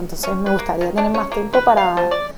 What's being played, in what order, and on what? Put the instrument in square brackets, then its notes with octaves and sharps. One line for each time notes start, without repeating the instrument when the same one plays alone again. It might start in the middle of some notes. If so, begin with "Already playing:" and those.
[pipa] C#4
B4
A#3
D#3
D4
C#4
A#3
B4
F5
F3
D5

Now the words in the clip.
entonces me gustaría tener más tiempo para,